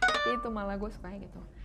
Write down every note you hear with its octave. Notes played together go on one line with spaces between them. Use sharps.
F#5
D#5
D5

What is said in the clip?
Tapi itu malah gue sukanya gitu.